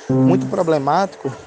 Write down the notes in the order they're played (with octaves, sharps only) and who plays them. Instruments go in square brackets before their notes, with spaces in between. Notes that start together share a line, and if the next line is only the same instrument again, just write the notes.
[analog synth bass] C3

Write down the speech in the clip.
muito problemático